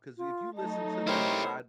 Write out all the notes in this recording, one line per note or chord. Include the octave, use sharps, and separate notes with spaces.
F4
F#3 A3 D#4 A5
E4 G4 A#4 C5 C#5 B5